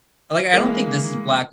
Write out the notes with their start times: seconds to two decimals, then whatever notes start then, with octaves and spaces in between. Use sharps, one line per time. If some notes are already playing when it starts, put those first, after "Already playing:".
0.54 E3 G#3 A#3 A#4 B4 F5